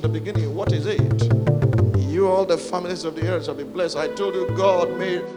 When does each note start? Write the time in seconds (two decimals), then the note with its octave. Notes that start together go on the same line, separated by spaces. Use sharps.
0.04 A2
0.35 A2
0.67 A2 C3
0.99 A2 C3
1.11 A2
1.21 A#2
1.31 A2 C3
1.47 A#2 D3
1.62 A2 C3
1.73 A2
1.78 G2 A#2
1.94 G2
3.22 A2
4.49 A2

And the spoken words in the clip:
the beginning. What is it? You all the families of the earth shall be blessed. I told you God made